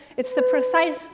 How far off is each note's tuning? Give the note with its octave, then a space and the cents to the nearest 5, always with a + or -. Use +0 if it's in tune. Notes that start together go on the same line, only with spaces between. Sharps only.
B4 +40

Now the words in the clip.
It's the precise